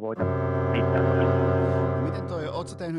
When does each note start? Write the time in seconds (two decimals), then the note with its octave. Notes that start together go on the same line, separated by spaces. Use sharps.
0.17 F#2 C3